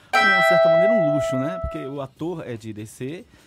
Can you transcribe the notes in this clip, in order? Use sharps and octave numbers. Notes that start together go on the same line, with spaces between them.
E5 G5